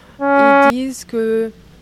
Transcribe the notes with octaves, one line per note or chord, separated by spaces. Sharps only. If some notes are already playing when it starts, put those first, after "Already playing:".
C#4